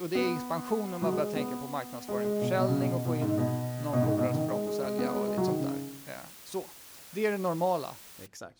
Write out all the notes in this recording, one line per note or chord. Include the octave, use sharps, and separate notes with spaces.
B3
F#3
G#3
B3
G#3
G#3
B2
B2
C#3
B2
B2
G#2
B2
B2
G#2
B2
D#3
G#3
G#3
G#3
B3
G#3
G#3
F#3
D#3
C#3